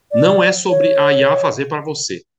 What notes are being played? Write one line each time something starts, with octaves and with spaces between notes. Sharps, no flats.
D5
C#5